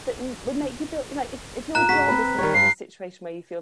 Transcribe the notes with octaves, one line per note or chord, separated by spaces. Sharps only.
A#2 A#5 F#6
G#2 C#3 F#4 B6
C4 B4
D#3 G3 C#5
G2 C7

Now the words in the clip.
that would make mm. you feel like if, if your job is not in a situation where you feel